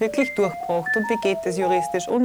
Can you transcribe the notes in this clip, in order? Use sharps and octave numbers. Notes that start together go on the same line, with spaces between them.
D5
C7
F5
F#5
A6
A#5
E5
A#4
G#5
F5